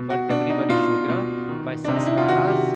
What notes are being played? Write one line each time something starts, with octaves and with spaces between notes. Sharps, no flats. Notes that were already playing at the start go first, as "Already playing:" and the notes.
Already playing: B2
F#4
B2 D4
D#4
B2 F4
B2
D#3
C3 D4
D#4
E4
F4
D#3 F#4
G4